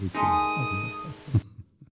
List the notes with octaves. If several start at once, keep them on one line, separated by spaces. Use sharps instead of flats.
G#3 A3 D#4 A#4 D#6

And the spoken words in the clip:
Gewesen, eigentlich. Okay, okay.